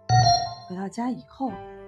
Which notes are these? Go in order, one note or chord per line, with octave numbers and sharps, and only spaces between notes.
A#2 F#5
F5